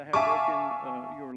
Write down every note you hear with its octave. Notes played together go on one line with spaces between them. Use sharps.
E5 F5 G#5 A5 C#6 D6